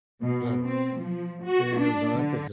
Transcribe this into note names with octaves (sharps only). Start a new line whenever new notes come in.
B2
C4
F3
F#4
D4
D3